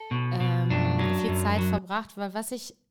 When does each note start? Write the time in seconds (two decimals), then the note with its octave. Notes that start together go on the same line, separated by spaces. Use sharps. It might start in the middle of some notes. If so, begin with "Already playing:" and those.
Already playing: A4
0.11 B2
0.40 B2
0.70 F#2 D4
0.99 F#3
1.28 F#2
1.58 F#3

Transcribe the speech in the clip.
ähm, viel Zeit verbracht, weil was ich,